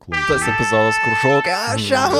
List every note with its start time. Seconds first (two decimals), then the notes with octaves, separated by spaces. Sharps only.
0.12 G4
0.42 A4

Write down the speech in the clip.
klaidų. Tas epizodas, kur šaukia, aš šią